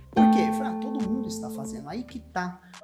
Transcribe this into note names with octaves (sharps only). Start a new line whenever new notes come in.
A3 G5